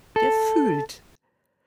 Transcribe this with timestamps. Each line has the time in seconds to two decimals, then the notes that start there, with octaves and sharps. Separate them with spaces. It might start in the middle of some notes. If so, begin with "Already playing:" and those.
0.16 A4